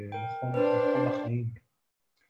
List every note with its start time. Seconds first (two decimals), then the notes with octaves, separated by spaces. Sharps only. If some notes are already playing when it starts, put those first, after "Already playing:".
0.12 A#4 G5
0.54 D4 B4 C5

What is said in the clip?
נכון, נכון לחיים.